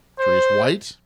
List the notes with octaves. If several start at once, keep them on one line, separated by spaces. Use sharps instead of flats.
C5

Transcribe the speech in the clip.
Trius White.